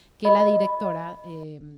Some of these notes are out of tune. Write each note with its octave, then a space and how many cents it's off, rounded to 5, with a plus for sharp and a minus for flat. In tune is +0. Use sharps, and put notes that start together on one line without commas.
D#5 +0 B5 +0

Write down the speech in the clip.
que la directora eh,